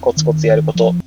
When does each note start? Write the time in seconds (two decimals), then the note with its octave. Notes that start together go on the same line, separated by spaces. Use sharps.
0.17 D#3
0.75 F3